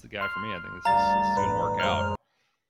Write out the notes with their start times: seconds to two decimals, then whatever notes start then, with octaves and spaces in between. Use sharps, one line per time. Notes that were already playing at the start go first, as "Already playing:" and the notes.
0.21 C6 F6
0.85 D2 G3 F5 A#5 A6
1.37 A1 G2 B4
1.80 F#2 G#3 C5 F6